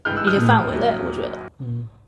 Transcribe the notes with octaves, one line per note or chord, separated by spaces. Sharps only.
G#1 G2 E3 G#3 F6 G6
E6 F#6
D#6 F6
A#1 A#2 F#3